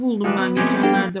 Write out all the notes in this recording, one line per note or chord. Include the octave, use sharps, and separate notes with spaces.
D#3 G#3 D4 F4 B4
B3
F3 G#3 A3 C4 C#4 G4 G#4
A#3 D4 G4 A4 G5
F#3 B5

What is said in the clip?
buldum ben geçenlerde.